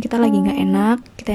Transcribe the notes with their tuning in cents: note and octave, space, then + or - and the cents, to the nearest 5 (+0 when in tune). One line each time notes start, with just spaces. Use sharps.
C#4 +25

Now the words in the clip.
kita lagi nggak enak kita